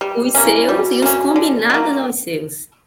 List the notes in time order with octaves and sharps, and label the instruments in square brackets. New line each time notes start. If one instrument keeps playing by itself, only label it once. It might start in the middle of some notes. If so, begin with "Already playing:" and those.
[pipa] G3 [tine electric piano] G4
[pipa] A#3 C#4
[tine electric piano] E4
[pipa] G3 [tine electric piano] F#4
[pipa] A#3 C#4
[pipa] D3 [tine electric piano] D5
[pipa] F#3 A#3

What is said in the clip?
os seus e os combinados aos seus,